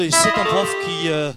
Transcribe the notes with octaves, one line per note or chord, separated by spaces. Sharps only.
E4
D#5
F4
A3
G4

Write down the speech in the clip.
et c'est un prof qui euh,